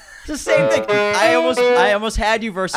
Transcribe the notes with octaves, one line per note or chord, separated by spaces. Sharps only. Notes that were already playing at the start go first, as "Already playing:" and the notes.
A2
G#3
E4
B3